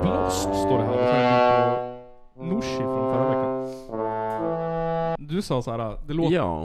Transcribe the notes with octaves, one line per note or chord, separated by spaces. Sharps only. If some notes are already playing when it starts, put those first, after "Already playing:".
Already playing: F#2
G2
B2
C3
A2
E3